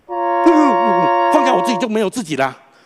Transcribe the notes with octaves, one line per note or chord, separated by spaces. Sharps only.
F4 C#5 A#5